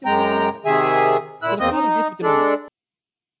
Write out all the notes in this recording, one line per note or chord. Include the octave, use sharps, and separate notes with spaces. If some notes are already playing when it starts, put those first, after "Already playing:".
F#2 G#3 G5 A#5
C3 D#3 G#4 E5 G#5
A#2 E4 E6 F#6
E2 A#3 C4 D#5 D#6 G6
D#4
G#3 D4 A4 D5